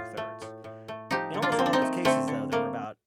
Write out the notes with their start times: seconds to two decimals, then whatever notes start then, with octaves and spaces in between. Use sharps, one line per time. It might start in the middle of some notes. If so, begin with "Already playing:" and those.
Already playing: A2 F4
0.17 A3
0.42 A2
0.64 A2
0.88 A3
1.11 F3 D#4 G4
1.34 D3
1.42 D4 F4
1.52 A#3
1.58 F3 C4
1.66 D4
1.73 C4 D#4
1.82 A3
2.05 D3 A3 C4
2.28 D3
2.52 A3 A#3